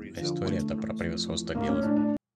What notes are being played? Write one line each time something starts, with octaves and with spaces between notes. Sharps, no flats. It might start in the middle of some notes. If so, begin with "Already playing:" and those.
Already playing: E2
D3 F3
E2 A3
E3
F2
E3
A2 A#3
C#4
A2 D4
D4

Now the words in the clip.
А история это про превосходство белых.